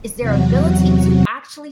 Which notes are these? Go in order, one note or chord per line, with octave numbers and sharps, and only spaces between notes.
E2 C3 F#3 F#4